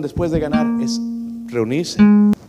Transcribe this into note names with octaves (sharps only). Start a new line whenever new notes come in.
C4
C4
A#3
G#3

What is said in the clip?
después de ganar es reunirse